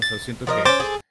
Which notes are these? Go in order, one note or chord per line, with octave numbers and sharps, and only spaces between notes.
A6
F3 A#4 D#5
C4 C#4 C5 D6 A6
G#4 A4